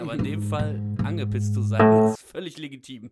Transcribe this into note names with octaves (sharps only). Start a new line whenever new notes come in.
G#2
G#2
G#2
A2